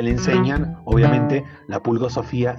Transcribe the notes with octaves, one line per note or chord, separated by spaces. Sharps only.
G3
F#3
E3
F#3
E3
C3
D3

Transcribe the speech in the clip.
le enseñan, obviamente, la pulgosofía